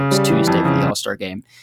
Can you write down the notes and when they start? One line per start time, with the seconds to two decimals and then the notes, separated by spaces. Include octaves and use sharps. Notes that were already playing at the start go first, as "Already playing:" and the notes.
Already playing: C#3
0.11 G3
0.29 E3
0.47 F2
0.65 C#3